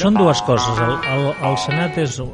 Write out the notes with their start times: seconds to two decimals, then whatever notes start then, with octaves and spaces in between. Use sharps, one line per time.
0.16 G#2
0.57 B2
0.77 E3
1.03 A#4
1.44 F#2
1.71 F#4